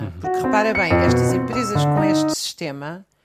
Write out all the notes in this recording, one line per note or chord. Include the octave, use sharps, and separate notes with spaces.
F#4
C4
C#7
F2
B2
C4
E6
D3
D#4